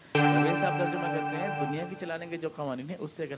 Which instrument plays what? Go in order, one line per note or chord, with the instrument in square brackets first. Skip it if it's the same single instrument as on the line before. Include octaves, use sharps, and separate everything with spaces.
[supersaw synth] D3 G5 E7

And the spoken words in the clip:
پرویز صاحب ترجمہ کرتے ہیں، دنیا کی چلانے کے جو قوانین ہیں، اس سے اگر